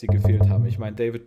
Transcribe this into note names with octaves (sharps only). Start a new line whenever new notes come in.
G2
G2
G2
A#2